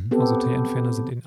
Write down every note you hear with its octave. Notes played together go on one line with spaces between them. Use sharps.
B3 C4 G4 A4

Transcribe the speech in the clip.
Mhm. Also Teerentferner sind in